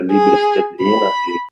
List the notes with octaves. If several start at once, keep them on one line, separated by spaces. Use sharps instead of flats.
G#4
B5